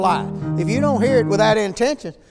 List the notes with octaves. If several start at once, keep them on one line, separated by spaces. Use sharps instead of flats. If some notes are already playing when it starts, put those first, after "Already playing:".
Already playing: G3
D#2
D#3
G#2
D#3